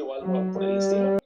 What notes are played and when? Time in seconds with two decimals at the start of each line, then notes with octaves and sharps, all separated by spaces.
0.22 F#3
0.61 G3